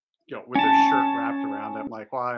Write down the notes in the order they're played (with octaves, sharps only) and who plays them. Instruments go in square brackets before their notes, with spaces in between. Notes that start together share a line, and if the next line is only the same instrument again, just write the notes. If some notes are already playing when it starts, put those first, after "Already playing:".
[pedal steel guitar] C#4 A5